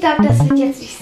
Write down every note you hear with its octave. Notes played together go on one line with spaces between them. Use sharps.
G#3
A#2
D3
C#4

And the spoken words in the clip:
glaube, das wird jetzt nicht